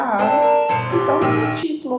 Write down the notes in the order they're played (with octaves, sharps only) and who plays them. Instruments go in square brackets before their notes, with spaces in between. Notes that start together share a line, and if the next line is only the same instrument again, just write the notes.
[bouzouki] D3 [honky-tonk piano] C4 [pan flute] A5
[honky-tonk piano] A#4
[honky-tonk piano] G1 [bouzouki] B2 C5
[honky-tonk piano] A1 [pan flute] G4
[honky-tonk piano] A#1 D#3 E6